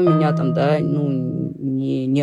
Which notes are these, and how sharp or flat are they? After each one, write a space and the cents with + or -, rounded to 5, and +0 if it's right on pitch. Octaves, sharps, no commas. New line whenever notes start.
E3 -20 D#5 +0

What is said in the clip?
меня там, да, ну, не, не